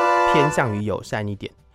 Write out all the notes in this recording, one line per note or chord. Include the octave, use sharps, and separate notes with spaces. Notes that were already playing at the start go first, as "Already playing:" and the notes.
Already playing: F4 B4 D5 A5